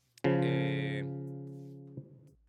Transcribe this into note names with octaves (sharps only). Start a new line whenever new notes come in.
C#3 F3